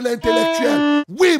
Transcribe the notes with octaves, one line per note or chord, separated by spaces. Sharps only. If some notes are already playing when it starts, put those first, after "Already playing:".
E4
D4